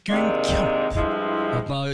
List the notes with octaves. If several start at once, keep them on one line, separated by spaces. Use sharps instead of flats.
C3 D#3 G#3 A#3 D4
G2 F3 G#3 E4